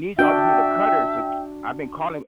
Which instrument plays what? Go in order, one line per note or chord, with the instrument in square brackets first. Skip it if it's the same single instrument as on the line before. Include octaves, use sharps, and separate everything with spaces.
[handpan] D4 F#4 [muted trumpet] E5 [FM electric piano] G5